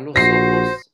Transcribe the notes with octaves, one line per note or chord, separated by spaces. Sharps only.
A#1 F#4 C5 A#6 C7